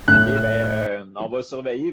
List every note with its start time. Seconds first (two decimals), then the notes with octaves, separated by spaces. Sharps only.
0.08 A2 F#6